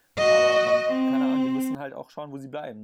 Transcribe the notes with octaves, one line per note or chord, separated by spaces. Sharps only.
F#4 D#5
C4